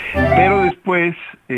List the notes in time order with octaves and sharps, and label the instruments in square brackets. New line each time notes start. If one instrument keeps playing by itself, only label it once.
[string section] E2 C3 G3 D4 G4 [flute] D5
[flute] E5
F#5
G5